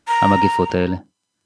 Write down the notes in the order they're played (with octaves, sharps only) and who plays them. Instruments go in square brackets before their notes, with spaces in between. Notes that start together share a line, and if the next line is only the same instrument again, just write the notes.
[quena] A#5